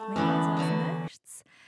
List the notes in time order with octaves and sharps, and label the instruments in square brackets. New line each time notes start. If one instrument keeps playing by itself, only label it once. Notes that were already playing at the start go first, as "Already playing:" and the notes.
Already playing: [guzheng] A3
[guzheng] F#2 D3 B3 D4 [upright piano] E3
[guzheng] E2 D3 F#3